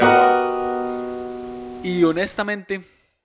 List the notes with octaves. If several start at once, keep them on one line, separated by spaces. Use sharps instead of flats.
B3 F#4 G4 A#4 D#5 F#5